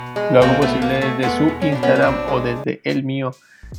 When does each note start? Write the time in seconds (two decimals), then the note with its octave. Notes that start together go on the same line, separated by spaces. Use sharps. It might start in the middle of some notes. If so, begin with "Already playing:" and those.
Already playing: B2
0.16 G#3
0.42 B2 A#3 C4
0.62 A3 B3
0.69 B2
0.82 A#3
0.95 B2
1.01 A3
1.22 G#3 A3 B3
1.48 B2
1.62 C#4
1.72 B2 D4
1.83 B3 C#4
1.95 C#4
2.02 B2 C4 D4
2.28 G#3